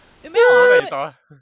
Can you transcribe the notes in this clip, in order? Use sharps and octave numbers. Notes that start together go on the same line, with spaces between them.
A#4
B4